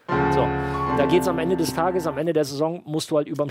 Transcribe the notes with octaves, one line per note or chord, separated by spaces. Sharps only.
D2 C#3 F3 C6
C#6
C3 F3 A3 D4 C6